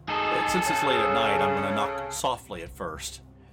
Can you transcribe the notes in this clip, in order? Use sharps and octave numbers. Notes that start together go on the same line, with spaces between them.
F2 G#3 D#4 G#4 A4
C#3